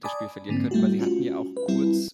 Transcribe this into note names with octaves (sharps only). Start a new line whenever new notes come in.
D5 G#5 A5 B5 D6 D#6
G#2 D3 A#3 C4
G3 A3 E4 F#4
C#4 F4 F#4
B4
G3 C4 E4